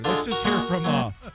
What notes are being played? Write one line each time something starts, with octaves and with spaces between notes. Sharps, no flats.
D3 G#3 D4 F4
F#4 A#4
A#2 G#3 F#4 A#4
A#2 F#3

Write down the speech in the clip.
Let's just hear from uh,